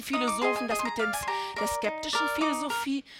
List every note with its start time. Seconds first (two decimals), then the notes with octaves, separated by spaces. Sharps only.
0.13 D#4 D#6
0.27 D6
0.42 G#4 D#5 C6
0.56 G#5
0.70 G#4 D#5
0.79 C6
0.85 A#5
0.99 D5 F5
1.13 G#5
1.23 C6
1.27 G4 A#5
1.56 A#4 D5
1.84 D#4
2.13 A#4 D5
2.41 D#4 D6
2.70 A#4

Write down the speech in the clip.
Philosophen, dass mit dem, der skeptischen Philosophie